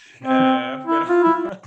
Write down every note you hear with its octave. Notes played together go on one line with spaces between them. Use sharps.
C4
E4
F4
E4